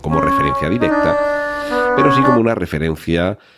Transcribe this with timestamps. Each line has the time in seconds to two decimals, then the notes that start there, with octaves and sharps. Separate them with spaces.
0.11 C#4
0.81 D#4
0.90 D4
1.70 B3
1.96 C#4
2.23 D4